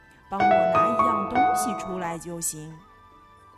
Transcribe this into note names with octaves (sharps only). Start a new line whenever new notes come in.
F#5
E5
D#6
C#6
F#5